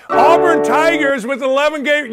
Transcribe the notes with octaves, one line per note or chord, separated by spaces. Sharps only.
D3 F#4 D5 E5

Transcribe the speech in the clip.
Auburn Tigers with 11 games.